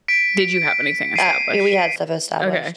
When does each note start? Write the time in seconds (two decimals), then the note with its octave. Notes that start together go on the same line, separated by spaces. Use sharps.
0.08 B6 D7
1.15 C7 D#7